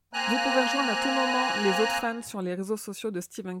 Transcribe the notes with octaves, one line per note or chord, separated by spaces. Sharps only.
A#3 C4 G#5 A#5 F#6